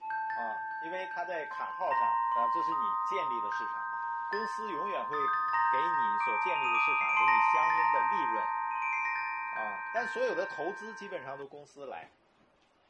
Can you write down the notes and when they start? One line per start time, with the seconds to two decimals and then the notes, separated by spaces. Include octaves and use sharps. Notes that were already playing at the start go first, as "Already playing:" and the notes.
Already playing: A5
0.10 G6
0.30 G6 A6
0.71 G6
1.11 G6
1.51 C6
1.91 A#5 C6 A#6
2.32 C6
2.72 D#6
3.12 A#5
3.52 G6
3.93 A#5
4.32 C6 A6
4.73 C6
5.13 D#6 A6
5.28 G6
5.33 A6
5.48 A6
5.53 A#5 C6 A#6
5.65 G6
5.74 A6
5.94 A#5 G6 A#6
6.20 D6 D7
6.34 A5
6.48 D#7
6.56 F7
6.64 D#6 D#7
6.75 D6 D7
7.01 C7
7.09 D7
7.15 A5 C6 C7
7.28 A#5 A#6
7.54 C6 C7
7.63 A#6
7.70 A6
7.78 A#5 A#6
7.96 G6
8.36 G6
8.71 C6 D#7
8.82 D7
8.93 C7
9.05 A#6
9.15 G6 A6
9.56 G6
9.96 G6 A6